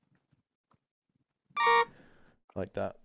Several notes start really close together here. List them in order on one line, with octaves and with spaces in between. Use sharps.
D6 A#5 C#6 A#4